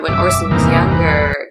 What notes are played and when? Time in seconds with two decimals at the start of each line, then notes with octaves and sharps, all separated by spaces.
0.08 E1 F#2 G3 E5 D6
0.51 G1 E2 C3 E3 A#3 D#4
0.92 B4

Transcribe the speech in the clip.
when Orson was younger,